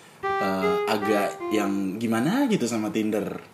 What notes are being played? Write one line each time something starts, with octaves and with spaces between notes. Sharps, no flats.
G4
G#4
G4
F4